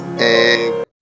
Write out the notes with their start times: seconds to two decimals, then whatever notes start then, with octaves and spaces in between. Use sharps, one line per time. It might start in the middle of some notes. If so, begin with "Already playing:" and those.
Already playing: C#2 C#3 F3
0.17 C#5
0.34 C5
0.51 A#4